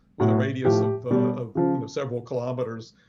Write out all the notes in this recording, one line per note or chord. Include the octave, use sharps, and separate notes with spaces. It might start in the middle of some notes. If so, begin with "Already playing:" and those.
A2 F#3
A2 F3 G4
B2 G3
C#3 F3